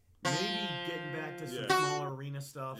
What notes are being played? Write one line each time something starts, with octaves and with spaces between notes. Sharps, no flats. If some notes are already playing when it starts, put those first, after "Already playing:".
F3
F#4